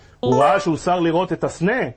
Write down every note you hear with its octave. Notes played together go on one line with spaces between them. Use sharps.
B3
A4
D5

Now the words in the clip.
הוא ראה שהוא שר לראות את הסנה,